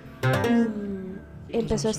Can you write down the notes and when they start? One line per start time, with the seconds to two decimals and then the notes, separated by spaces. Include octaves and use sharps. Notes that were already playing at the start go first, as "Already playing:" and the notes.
0.23 C3
0.33 G2
0.44 A#3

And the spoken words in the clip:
Y mm, empezó a sé.